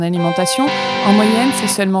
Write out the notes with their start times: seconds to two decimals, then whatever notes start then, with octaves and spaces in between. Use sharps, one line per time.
0.17 C5 G5
0.67 G3 B3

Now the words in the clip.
alimentation, en moyenne, c'est seulement